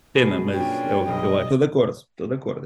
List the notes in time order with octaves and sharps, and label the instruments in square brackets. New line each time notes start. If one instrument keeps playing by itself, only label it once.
[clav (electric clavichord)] B2 G#4
[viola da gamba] A#3 D4 F4 [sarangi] C#4 [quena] G5
[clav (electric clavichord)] B1 G2 [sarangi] D#5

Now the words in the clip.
Pena, mas é o que eu acho. Estou de acordo, estou de acordo.